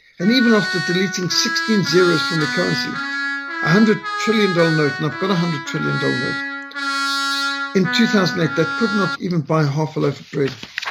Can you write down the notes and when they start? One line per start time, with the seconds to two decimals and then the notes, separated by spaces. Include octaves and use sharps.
0.21 F#4
1.30 E4
1.85 C#4
2.39 B3
2.94 C#4
3.48 E4
4.03 G#4
4.57 F#4
5.11 E4
5.67 C#4
6.75 C#4
7.84 B3
8.39 C#4